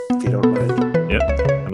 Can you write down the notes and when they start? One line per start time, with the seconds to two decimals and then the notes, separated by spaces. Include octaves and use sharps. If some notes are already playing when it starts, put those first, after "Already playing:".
Already playing: B4
0.10 B3
0.27 B2
0.43 B3 A4
0.56 B2 B4
0.69 F#4
0.78 B3 A4
0.94 E3 B4
1.11 C#2
1.20 E5
1.28 C#2 C#5
1.39 B4
1.45 C#3 C#5